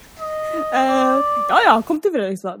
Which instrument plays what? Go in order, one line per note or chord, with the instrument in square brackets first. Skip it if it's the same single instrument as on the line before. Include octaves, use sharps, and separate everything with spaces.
[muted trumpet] D#5
D5